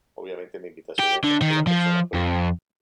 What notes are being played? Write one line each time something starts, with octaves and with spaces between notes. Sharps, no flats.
G4
D3
D#3
F3
F2